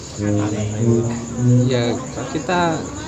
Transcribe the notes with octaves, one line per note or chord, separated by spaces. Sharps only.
G#2
A#2
B2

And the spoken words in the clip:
alamnya itu. ya kita